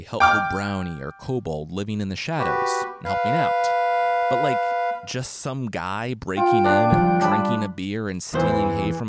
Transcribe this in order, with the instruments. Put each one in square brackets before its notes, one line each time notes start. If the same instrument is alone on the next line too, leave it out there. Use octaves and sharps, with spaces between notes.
[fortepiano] G5 D6 F6
[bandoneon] F#4 G4 B4
B4 F5
[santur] F4 [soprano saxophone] G5
[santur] D4 D5
[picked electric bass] D#3 F3 G3
[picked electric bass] G3 [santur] D4 A5 B5
[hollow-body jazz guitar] E2 C5 [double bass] E3